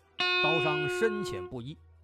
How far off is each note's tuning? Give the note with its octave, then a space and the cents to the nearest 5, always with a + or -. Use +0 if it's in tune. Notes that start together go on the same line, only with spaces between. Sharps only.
F#4 -45